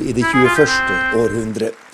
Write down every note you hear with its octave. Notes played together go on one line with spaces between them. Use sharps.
E4
G#4
F4
G4
C4